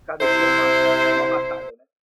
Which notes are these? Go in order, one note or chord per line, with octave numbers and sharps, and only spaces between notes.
C3 E4 C5